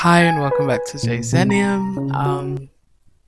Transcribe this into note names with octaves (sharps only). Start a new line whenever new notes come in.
G#5
B4
A#2
C3
A#5
C#3
F#4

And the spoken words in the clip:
Hi and welcome back to Zenium, um,